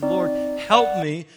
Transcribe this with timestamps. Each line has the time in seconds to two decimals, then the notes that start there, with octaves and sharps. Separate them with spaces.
0.03 C4 D#4 D5
0.72 D5 F#5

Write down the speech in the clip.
Lord, help me